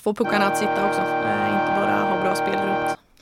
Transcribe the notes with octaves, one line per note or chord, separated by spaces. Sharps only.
A#2 D#3 G5